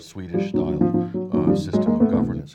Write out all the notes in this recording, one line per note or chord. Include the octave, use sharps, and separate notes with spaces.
F3 G3
D#2 D3 F#3
F#3
F3
F3
F#3
F#2 D#3 F#3
F3 G3
F#3 G#3
G#3 A#3
A3 B3
D2 C3 E3 A3 B3